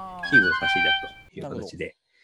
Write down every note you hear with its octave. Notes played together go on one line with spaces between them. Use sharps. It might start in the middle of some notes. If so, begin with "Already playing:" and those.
G#6
G6
F#6
C6
G5